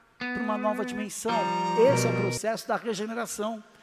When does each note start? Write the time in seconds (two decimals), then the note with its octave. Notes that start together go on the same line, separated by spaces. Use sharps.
0.21 B3
1.29 F3 G3 A#5
1.87 B2 A#4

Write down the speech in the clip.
para uma nova dimensão. Esse é o processo da regeneração.